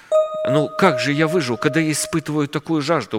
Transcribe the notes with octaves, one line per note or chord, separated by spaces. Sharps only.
D#5 D#6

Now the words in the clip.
ну как же я выживу, когда я испытываю такую жажду?